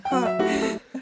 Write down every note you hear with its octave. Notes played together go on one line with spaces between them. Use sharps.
G5
F#3 F#5
E5
A3 E4 F#4 G4
A4